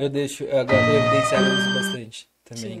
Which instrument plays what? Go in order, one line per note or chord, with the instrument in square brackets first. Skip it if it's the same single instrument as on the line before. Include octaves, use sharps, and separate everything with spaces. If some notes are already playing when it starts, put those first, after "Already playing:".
[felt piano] A#1 B6 [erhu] D#5
[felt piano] G3 G4 [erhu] G6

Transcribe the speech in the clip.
Eu deixo, agora, evidenciar eu uso bastante também.